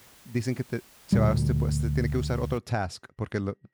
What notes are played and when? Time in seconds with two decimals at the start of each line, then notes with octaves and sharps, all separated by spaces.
1.12 D2 A#2 G3